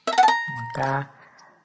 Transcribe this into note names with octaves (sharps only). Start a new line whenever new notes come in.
E5
A#5
F#5
A5
A#5